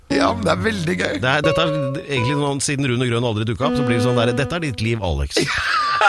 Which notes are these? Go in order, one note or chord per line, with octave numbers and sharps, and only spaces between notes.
C#4
F#2
C#5
B4
B3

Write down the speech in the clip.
Ja, men det er veldig gøy. Det er, dette er egentlig noen, Siden Rune Grønn aldri dukka opp, så blir det sånn der Dette er ditt liv, Alex.